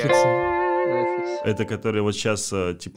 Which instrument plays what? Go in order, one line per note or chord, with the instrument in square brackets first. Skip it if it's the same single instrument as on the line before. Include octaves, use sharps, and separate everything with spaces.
[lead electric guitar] F4 [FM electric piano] C5 D5 A5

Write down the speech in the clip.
Netflix. Netflix. Это который вот сейчас, типа...